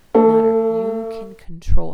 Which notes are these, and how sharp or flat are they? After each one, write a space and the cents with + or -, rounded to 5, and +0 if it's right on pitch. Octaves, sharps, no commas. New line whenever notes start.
A3 +40 A4 +0